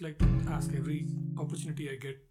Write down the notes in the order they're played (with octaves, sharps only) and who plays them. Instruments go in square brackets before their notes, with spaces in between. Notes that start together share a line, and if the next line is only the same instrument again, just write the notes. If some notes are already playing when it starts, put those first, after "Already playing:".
[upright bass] C#3 E3